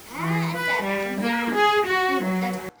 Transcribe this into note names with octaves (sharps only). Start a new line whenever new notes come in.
E3
B4
G3
A#3
G#4
F#4
F#3